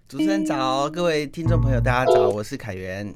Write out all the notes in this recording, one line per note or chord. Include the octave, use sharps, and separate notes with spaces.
D#4
G#1 A#2
F#4 G#4 A4 B4 E5 F5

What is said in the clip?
主持人早，各位听众朋友，大家早，我是凯源。